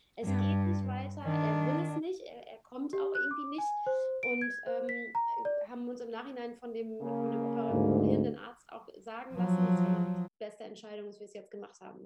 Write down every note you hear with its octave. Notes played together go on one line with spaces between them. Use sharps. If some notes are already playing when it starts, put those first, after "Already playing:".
G2
D#3 D4
G4
F#6
D6
G#5
C5
D7
G#6
C5
B6
A#5
D5
C#3 A#3
D2 G#2
F3 F#3